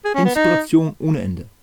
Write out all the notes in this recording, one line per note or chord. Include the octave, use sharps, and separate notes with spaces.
G#4
C#4
B3
D#4